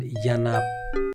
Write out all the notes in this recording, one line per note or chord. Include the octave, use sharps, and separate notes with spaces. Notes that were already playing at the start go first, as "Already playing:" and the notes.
D#5
B4 F#5 G6
C#4 G4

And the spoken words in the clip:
για να